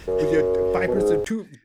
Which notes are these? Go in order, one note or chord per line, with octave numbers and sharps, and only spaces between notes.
F#2
B2
G#2